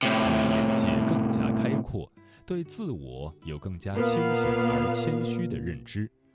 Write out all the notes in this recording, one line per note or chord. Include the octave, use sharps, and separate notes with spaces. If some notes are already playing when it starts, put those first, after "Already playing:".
A2 C3
A#2 A#3 B3 F5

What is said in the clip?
他们眼界更加开阔，对自我有更加清醒而谦虚的认知，